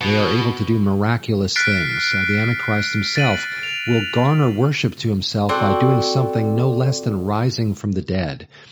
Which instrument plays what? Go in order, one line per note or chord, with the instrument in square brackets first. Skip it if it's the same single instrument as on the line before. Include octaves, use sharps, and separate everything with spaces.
[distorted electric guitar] B2
[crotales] F6 F#6 A6 B6 C7 D7
A6 D7 D#7 F#7
F7
[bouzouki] C4 F#4 A4 D5